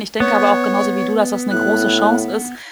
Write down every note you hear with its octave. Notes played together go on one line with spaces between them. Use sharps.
B3 C#5
A2 F#6